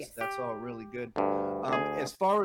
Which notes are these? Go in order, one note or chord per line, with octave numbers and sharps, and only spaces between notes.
G4
D2 G2
D2 G#4